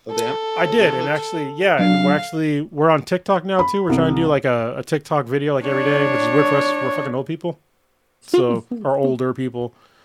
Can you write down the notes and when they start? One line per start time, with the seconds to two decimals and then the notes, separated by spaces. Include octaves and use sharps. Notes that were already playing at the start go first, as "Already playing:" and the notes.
0.11 A4
1.79 F#3 D4 F5
3.59 B5
3.89 C2
5.63 D4 C#5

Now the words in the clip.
Of the I of the did, and actually, yeah, and we're actually we're on TikTok now too. We're trying to do like a, a TikTok video like every day, which is weird for us. We're fucking old people, so or older people.